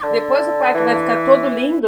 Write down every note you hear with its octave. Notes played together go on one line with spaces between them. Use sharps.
D3
E3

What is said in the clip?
Depois o parque vai ficar todo lindo.